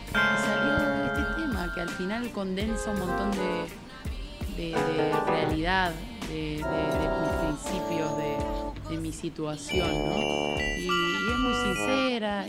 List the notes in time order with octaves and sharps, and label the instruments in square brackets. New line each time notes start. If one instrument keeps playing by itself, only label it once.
[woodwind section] C#3 [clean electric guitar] G#3 A3 C5 [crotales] F6 G6
[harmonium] G#4 C5
A#3 C4 F4 G4 C5
A3 D4 G#4 B4
[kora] C#3 B3 F#5 G5
D3 D#3
G#3 D4 G4
F#3 G3 B3 G#4
B2 D#3 F#5
[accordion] G2 C3 F#3 E4 A#5 F6
A2 D4
[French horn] D2 [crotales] D7 F#7
[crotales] F7
B6 F7
D6 F6 F#7
[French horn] B3
[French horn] G#2 [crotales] D#7